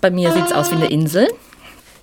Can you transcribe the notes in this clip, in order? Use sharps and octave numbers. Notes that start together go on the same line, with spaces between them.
E4
F4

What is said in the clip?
Bei mir sieht es aus wie eine Insel.